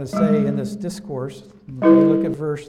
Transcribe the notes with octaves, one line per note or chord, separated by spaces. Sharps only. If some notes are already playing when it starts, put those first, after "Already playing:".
G3 G#3
G3 E4 B4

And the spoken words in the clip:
to say in this discourse. Okay, look at verse